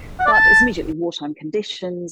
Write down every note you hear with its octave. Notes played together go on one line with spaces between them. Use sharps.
F#5
D5
A5